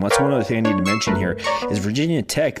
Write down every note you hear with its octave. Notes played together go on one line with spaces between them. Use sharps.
A#4 B4 C#5 D5 F5 G5
D4 C#5
C#6 E6 C7 E7
G1 A3 A#4 B4
C#5 D5 A#5 C#6
B3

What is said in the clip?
That's one other thing I need to mention here is Virginia Tech.